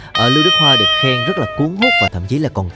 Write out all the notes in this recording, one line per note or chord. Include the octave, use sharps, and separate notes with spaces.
D#5
F5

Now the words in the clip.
ờ, Lưu Đức Hoa được khen rất là cuốn hút và thậm chí là còn